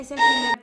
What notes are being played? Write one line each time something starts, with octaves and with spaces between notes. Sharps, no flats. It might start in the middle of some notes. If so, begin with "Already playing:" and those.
A#5